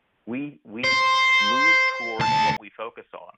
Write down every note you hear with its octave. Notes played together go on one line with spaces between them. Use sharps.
C5
D2 A5